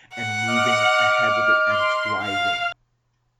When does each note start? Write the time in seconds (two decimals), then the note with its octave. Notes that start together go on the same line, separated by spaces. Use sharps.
0.14 F#5
0.48 D#5 D6 F6
1.71 C6
2.23 F5